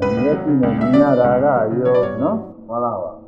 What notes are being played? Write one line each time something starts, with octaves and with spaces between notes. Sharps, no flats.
C#2 B4
C#2
F#3
C#3
C#2
C#2 E5
F#3 D5
C#3
C#2
C#2
F#3
C#3
F#3 C#5
D5
G2 C#5
G2
F#3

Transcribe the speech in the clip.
မျက်စိနဲ့မြင်ရတာကယုတ်နော်မှန်လားပါ